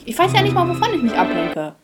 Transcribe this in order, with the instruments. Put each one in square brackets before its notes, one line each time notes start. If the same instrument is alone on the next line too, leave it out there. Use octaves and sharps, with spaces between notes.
[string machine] E2 C3 E3 D#6
E6
B3 D4 A4 C5 E5 G5